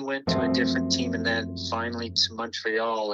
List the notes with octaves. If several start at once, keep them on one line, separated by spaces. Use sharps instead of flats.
F#2 F3 A3 C4